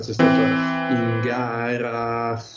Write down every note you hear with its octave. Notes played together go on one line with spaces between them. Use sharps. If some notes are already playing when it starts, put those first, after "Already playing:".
E3 C4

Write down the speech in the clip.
C'è stata in gara